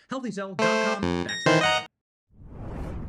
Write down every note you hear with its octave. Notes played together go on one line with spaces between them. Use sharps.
A3 C5
F2
A#6
D#3 E3 C5
D#5 F#5 A#5